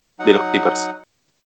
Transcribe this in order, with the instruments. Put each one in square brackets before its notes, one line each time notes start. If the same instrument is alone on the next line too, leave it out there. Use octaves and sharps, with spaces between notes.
[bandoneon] F#3 D#4 F#5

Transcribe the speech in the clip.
de los Clippers.